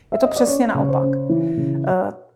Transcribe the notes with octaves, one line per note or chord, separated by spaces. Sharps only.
E5
D#5
D5
C#4 C#5
C#3
C#5
C5
C#4
E3
C#3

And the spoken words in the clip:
Je to přesně naopak. Eh,